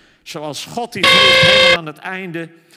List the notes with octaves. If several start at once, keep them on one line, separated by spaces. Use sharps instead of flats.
C5 C#5